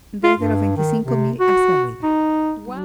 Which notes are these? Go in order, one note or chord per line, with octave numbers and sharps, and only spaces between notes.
F4
G2
D#3
C3
F#4
D#4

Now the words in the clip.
desde los 25 mil hacia arriba. Wow.